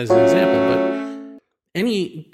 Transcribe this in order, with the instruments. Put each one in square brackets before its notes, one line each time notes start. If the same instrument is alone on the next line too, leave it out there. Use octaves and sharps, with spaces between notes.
[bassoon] F#3 [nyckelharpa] A3 C#4 [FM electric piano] F4 F#4 C#5